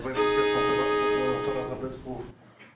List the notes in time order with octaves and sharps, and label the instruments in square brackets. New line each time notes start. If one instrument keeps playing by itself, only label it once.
[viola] D#4 G#4